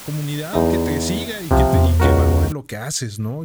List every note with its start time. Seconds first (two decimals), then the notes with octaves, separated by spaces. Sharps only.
0.53 E2 D#4
1.51 C2 C3 F3
1.73 E2
2.00 C#2 F#4 A#4